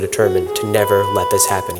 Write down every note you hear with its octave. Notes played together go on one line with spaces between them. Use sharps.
F#4
G#4
B4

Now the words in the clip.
determined to never let this happen